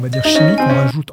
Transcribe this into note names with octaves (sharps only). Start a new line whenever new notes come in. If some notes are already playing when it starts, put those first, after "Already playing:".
D#5
D#4
C#4 D#5
C4 G#5
C#4